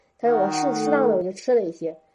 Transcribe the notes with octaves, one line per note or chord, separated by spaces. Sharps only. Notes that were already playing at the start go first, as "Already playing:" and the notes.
D#3 F#4 F#5
A3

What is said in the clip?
他说：“我适适当的我就吃了一些，